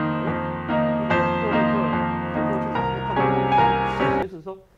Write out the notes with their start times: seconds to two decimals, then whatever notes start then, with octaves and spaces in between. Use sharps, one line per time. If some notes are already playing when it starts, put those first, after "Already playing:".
Already playing: F2 D#3 A#3 D#4 C5
0.27 F2
0.68 D#3 A#3 D#4
1.10 F2 C5 C6
1.51 D#3 A#3 D#4
1.93 F2
2.34 D#3 A#3 D#4
2.75 C2 A#4 A#5
3.16 C3 G3 C#4 G#4 G#5
3.52 G#5
3.58 C2 A#4 A#5
4.00 C3 G3 C#4